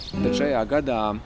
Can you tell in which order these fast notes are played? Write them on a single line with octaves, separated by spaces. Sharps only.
G3 C#4 D#4 B3 G#3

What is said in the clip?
tad šajā gadā